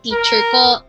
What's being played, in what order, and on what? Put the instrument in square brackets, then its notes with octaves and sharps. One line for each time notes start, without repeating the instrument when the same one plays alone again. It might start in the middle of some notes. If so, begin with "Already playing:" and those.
[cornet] A#4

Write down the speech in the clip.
teacher ko